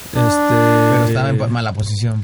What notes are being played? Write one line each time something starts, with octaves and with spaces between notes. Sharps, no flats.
D4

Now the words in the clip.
Este... Pero estaba en mala posición.